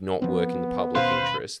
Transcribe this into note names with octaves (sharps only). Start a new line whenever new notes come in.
F3 B3 C4
D#1 B2 C#4 B4 C5 F5 C6